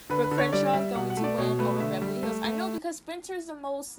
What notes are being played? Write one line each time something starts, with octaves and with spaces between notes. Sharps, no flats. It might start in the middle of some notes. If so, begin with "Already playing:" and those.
D3 B4
B4
D3
C#5
G3 D5
G3 E5
B2 F#5
F#5
A3
D5
B2 C#5
A3 B4
D3 E5
G3
A3
A3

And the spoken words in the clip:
But Crenshaw is going to win over Beverly Hills. I know because Spencer's the most.